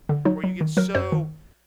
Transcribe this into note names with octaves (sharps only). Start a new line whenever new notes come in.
D3
F#3 D#4
F#3
D#3
F#3 A#4
F#2 C5
D#3